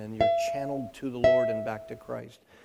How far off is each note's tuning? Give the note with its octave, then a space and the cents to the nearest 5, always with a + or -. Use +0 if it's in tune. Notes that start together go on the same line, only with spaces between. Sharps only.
E5 +40
E5 -10